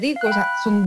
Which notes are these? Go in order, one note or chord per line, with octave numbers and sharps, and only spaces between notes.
F5
F#6
G5
B5